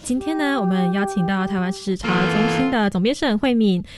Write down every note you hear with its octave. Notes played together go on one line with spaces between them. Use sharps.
G4
E3 A#3 B3 F4 A4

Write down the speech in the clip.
今天呢，我们邀请到台湾市查中心的总编审慧敏